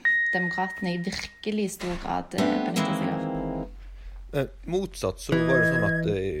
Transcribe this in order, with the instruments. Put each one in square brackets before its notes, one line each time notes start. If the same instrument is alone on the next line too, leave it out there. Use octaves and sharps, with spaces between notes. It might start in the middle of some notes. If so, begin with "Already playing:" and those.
[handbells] A#6
[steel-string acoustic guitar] A3 B3 C4 D4 G4
D#3 E3 G#3 A#3 C4 E4
[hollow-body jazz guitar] E3 [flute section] D#5 G#6